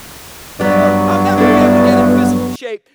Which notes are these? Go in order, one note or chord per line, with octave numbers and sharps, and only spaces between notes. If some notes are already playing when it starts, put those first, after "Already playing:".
G2 F#3 B3 D5
B3 D4 E4 A4